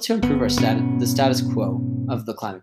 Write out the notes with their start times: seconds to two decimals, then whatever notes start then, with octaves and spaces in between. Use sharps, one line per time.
0.23 G1 B3
0.59 G#2 B2 B3 C#4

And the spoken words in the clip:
to improve our stat- the status quo of the climate